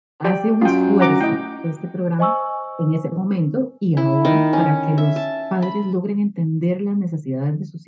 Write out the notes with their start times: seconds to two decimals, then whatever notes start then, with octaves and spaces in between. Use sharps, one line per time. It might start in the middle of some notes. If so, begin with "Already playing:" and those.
0.24 G4 D5 G5
0.61 F#2 F4 G5
1.00 F#5 A#5 D6
1.21 A2 D#5 G5
2.19 C5 D#5 G#5 C#6 E6
3.97 E4
4.25 D#3
4.53 C#4
4.98 E5
5.16 A5
5.62 B5